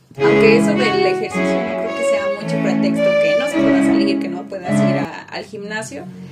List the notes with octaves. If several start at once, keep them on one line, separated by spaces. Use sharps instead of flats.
C#3 E3 G#3 C#4 E4 G#4
F#4
F#3 C#4 E4 G#4
C#5
E3 A3 C#4
D5
C#3 G#3 C#4 E4
C#3 G#3 D4 E5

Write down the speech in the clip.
aunque eso del ejercicio no creo que sea mucho pretexto que no se pueda salir, que no puedas ir al gimnasio.